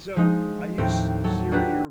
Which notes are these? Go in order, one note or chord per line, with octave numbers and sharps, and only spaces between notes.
F3 G#3 D#4
D#2 A2 C4
F#3 A4
F#3 A#3 D4 F#4 G4 B4